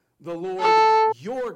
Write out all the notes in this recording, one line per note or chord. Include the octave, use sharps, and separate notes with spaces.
A4